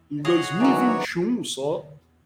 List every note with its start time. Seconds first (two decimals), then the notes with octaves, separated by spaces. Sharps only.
0.25 F#4 G#4 C#5 D#5 F5
0.60 G#1 D3 E3 F#3 D5 A#5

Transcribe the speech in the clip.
Em 2021, só